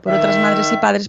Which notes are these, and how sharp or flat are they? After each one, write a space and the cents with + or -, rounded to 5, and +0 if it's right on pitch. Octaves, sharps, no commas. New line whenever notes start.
D#3 +0 E5 +20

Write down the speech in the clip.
por otras madres y padres